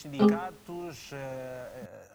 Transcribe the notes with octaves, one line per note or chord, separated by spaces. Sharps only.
G#3 C4 G4 G#4